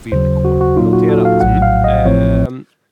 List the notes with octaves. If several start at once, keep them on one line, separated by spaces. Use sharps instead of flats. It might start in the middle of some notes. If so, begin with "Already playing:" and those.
D#2 C#3 F#3 C5
F#4
F#4
A#2 F#3 A#3 D#4 F4
F#4
A4
F5
A#1 A2 F#3 F#5
F5
D#5
A1 A2 F3 C4 C#5